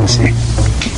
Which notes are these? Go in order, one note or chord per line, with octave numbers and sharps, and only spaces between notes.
B2
A#2
A2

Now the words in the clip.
No sé.